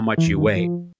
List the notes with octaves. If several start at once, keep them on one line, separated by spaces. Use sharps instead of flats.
E3
E2
D#3
G#2
F3